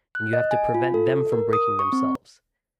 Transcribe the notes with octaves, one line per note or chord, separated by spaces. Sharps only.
F#6
D#5
G#5
F4
A4
A#4
D#6
C#6
C4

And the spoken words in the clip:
and you have to prevent them from breaking themselves.